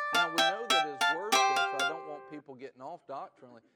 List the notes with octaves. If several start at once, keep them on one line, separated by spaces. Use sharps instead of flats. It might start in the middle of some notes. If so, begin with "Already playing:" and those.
Already playing: D5
F5 A5
E5 G5
E5 G5
F5 A5
G4 C5 E5 G5
F5
F5